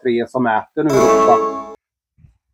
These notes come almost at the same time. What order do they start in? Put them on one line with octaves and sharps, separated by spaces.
E4 G#3 A3 C#4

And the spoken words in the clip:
tre som äter nu då. Så att,